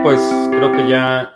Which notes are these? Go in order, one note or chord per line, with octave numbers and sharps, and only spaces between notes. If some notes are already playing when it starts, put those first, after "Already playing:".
Already playing: C4 E4 E5
G4
C4
G4
C4